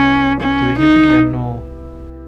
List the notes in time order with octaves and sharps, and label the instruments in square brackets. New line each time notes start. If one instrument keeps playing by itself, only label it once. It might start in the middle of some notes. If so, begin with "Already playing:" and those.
Already playing: [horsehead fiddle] C#4
C#4
D#4